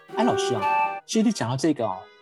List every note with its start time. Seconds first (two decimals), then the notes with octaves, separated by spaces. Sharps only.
0.12 F#4 G4
0.62 D5 G5 A5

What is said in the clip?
安老师啊，其实你讲到这个哦，